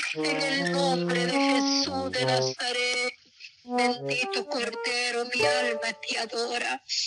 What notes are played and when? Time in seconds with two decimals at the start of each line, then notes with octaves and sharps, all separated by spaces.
0.17 D#3
0.56 F3
1.32 C#4
1.84 F#2
2.17 C3
3.67 B3
3.96 C#3
4.19 G4
4.46 D4
4.59 G#3
4.72 A#4
5.39 A4 D5